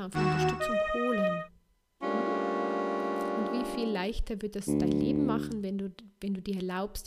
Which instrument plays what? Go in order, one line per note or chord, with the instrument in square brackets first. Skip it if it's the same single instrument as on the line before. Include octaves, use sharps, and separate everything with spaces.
[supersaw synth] D#2 F#4 E7
D#5
[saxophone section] G3 A3 A#3 C#4 D4 F4
[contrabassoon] D2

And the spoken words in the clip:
einfach Unterstützung holen. Hm? Und wie viel leichter wird es dein Leben machen, wenn du, wenn du dir erlaubst,